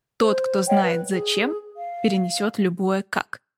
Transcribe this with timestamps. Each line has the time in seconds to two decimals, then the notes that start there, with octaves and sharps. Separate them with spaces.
0.21 C5
0.66 C#5 D#5 F#5 G5
0.81 B4
1.10 G#4
1.77 F5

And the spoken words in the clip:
«Тот, кто знает зачем, перенесет любое как».